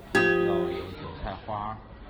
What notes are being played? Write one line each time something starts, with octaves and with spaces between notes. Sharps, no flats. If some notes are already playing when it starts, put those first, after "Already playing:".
F3 G4 D#6 G#6